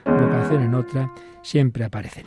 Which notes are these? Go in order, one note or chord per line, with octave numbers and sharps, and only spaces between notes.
E2 G#3 C#4
F4